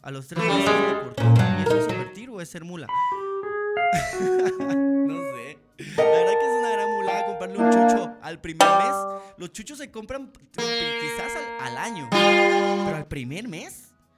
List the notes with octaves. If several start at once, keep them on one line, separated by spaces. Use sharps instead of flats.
E3 A3
F#2 G3
G#3
A#2 C#4
G2 F#3
D#4 A#4
F#3
B5
G4
G#4
F5
E5
F#4
C#4
C#5
G4 A#4 D#5 F#5 A5
F5 G5
A#3 D4 E4
G3
A#3
G3 F4